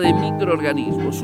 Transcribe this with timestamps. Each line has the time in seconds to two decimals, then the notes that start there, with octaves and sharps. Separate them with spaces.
0.04 G#2 D#3 G#3 G5 A5
0.86 G2 E3 G3